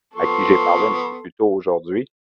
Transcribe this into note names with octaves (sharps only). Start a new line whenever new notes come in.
F3 B3 A4 C6 C#6